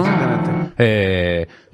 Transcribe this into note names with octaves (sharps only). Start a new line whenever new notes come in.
D3 D#3 F3 A3 D#4 F#4